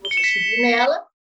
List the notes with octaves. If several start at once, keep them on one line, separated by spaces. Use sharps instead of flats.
G7
C#7
E7
B6